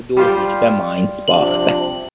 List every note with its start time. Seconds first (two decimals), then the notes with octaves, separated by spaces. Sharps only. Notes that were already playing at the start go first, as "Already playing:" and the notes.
0.17 G3 F4 C5
1.28 C3 F3 D4 F#7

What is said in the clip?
دو هیچ به ماینز باختن.